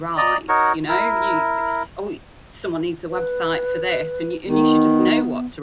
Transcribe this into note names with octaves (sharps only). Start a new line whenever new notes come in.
D5 D#5 A#5
D#4 F#4 A#4 C#5
E4 A#4
B4
D#3 B3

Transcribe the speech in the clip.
write, you know? You oh someone needs a website for this and you and you should just know what to